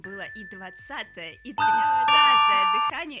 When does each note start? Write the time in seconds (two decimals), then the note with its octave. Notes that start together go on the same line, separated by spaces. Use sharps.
0.04 A6
1.58 A5 A#5 D#6 F#6 G6
2.08 D6 A6 D7 F7